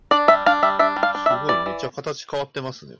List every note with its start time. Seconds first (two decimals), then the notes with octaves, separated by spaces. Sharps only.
0.11 D4 D5
0.28 G3 E5
0.46 D4 F5
0.63 G3 E5
0.79 D4 E5
0.96 G3
1.03 F5
1.15 D4
1.26 E5
1.31 G3
1.49 E3 D5
1.66 E3